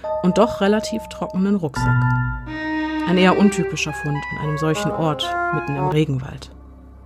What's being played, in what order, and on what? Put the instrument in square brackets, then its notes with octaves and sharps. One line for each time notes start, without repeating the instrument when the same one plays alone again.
[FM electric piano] D#5 A5
A1 B2 A5 B5 F6 A6
[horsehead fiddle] D#4
G4
[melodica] G#5
B5
C#5
G#3
C4
F4
G#5
F#3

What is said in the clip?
und doch relativ trockenen Rucksack. Ein eher untypischer Fund an einem solchen Ort, mitten im Regenwald.